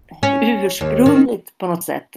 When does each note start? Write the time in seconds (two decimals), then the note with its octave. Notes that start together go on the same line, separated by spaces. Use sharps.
0.23 C#4
0.81 D#2
1.06 D#3